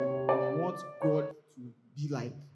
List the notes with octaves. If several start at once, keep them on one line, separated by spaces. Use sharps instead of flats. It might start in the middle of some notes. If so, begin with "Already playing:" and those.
Already playing: C3 C#5
D5
C#5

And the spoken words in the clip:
you want God to be like